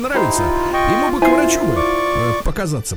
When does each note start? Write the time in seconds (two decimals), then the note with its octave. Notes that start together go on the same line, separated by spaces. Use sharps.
0.14 D#4 E4 G4 C5
0.36 F4
0.73 D#5 G5 C#6
1.22 F#2 E4 C5 E5 G#5 C7
1.76 D5 C#6 D6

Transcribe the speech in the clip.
нравится, ему бы к врачу бы э, показаться